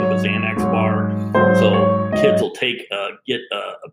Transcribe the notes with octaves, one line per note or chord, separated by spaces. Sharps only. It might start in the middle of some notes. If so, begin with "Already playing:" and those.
Already playing: G#2 F#3 C#5
G#2 F#3
G#2 F#3 C5
C#5
G#2 F#3 D#5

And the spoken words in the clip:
of a Xanax bar. So kids will take, uh, get a,